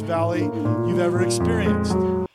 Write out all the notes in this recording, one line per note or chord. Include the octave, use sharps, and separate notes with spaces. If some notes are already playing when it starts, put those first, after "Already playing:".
Already playing: G#2 A3
A2
D#4
A#3 D4
E4
D4
A#2 D#4
F4
G3
A#2
F2
G#3
F#3 F#4